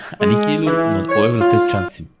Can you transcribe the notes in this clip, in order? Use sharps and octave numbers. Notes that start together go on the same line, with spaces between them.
G#3
E3
C#5
F4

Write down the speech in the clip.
אני כאילו אוהב לתת צ'אנסים.